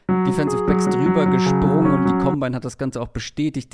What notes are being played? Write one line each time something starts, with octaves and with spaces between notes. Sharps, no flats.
F#3
F#3
G#4
F#3
F#3
F#3
F#3
C#3
F#3
C#4
F#3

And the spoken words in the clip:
Defensive Backs drüber gesprungen und die Combine hat das Ganze auch bestätigt.